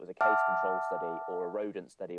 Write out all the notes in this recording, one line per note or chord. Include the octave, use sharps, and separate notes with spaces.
E5 F#5 A5 D6 F6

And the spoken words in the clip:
was a case control study or a rodent study